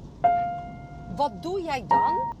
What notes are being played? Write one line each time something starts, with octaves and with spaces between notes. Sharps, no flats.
F5
A#5